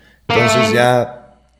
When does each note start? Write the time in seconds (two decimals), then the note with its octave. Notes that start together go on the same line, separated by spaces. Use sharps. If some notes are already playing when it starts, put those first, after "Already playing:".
0.30 A#3
0.36 A3